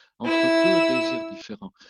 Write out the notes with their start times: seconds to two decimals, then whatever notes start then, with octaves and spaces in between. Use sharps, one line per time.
0.25 E4 E6